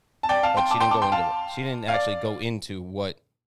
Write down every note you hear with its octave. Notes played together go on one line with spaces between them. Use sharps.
A5
D5 G5
F5 A5
G5 C6
A5 D6
G5 C6
A5 D6
G5 C6
F5 A5
F5
D5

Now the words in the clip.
But she didn't go into she didn't actually go into what